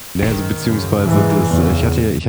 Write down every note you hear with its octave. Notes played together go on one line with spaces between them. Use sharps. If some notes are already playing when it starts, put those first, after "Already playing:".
G#2 D#3
F#2 C#3
G#2 E3
E2 C#3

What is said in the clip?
Ne, also beziehungsweise das, ich hatte, ich